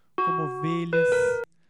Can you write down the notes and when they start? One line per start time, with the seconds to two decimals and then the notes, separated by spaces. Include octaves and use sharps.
0.18 F#4
0.93 B4
1.12 A#4